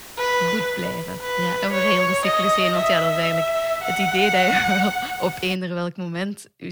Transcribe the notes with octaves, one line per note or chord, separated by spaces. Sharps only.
B4
B4
C#5
D#5
E5
F#5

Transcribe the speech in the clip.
Ja. goed blijven. Ja, Over heel de cyclus heen. Want ja, dat is eigenlijk het idee dat je wel op eender welk moment je